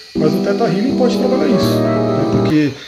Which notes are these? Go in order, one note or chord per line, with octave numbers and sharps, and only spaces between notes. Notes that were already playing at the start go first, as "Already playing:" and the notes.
G3 B3 E4 G4
G3 A#3 E4
G#4
G4
E4
G4
C#5
A#2 A#3 D#4 E5
D#5
E5
G#4
G4
E4
A#2 G3 A#3 C#4 G4